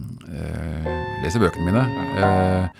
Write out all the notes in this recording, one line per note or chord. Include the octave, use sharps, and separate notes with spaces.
F#4 C5 A5
C#3 A#5
D#2 D#5 F#5 C6 F6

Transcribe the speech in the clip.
eh, leser bøkene mine. Ja.